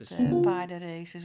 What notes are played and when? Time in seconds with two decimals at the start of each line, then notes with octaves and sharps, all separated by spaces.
0.19 B3
0.25 D3
0.32 F4